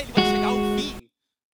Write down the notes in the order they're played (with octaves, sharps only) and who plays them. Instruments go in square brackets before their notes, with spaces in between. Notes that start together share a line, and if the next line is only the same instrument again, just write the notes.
[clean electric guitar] G#3 F#4